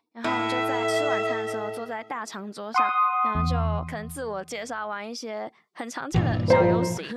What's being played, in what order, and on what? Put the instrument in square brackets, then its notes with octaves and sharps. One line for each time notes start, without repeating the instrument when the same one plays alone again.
[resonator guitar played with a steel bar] A2 [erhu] E5
[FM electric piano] F#5 C6 D#6
E2
[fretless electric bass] G2 A#2 E3
[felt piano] B4 C5 A#5
F3